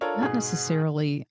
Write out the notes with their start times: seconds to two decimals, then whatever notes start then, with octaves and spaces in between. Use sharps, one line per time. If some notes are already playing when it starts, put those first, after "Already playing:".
0.01 D4 F4 A4 A#4 C#5
0.22 G#2 B2 G#4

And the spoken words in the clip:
not necessarily.